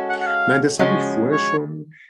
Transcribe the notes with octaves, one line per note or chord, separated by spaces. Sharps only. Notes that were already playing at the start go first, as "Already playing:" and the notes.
Already playing: G#3 C#4 F#4 A4
F#5
F#5
F5
C#3 F3 G#3 C#4 F#4
C#5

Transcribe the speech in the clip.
Nein, das habe ich vorher schon